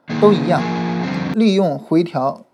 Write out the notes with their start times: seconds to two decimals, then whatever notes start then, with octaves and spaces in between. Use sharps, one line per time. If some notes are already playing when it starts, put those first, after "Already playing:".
0.09 D#3 A#3 D#4 G#4
0.56 F3 A#3 F4 G#4
1.03 F2 D3 G3 C4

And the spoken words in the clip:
都一样，利用回调。